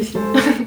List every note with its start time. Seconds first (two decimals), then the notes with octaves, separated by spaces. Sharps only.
0.15 G#3 A4 C5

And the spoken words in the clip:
ici.